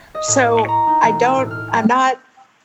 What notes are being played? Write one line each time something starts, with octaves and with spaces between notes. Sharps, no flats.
D#5
A2
C#6
A#5
D#4
E1
E6
A2
F6
G3